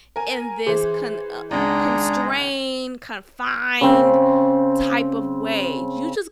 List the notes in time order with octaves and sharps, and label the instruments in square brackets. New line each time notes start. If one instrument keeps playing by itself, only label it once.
[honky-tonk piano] A#4 G#5
[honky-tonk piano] E3 C5 [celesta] G#4
[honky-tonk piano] G#1 C#2 [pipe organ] G#3 [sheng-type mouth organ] D4 A#5
[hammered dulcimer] C#3 C4